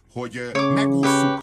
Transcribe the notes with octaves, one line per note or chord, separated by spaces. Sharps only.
C#3 C#5 D6
G4 B4 C#5